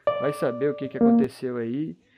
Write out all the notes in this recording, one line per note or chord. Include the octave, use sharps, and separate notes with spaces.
D5
A#3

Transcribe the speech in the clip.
vai saber o que, que aconteceu aí.